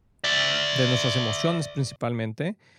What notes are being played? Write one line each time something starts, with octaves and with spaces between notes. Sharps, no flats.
D5 E5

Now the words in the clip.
de nuestras emociones principalmente,